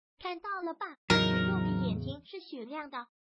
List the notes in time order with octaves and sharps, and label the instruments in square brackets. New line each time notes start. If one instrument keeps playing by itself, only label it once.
[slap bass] E2 A2 C#3 [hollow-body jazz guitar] F#3 D#4 [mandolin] A#4